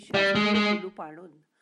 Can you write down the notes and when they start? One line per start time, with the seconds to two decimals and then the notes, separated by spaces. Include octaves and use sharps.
0.14 G3
0.35 G#3
0.55 G#3